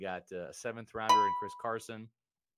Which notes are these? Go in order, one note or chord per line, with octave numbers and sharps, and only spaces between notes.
B5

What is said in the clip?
got uh, a seventh rounder in Chris Carson.